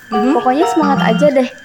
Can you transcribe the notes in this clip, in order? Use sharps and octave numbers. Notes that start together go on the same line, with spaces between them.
G#4 F#5 D6
A#4 F5 F#5 A#5 E6
G3 D6 D#6 F6
F3 F6 F7 G7